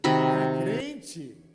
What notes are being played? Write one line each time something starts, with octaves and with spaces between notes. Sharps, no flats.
C3 D#3 F#4 B5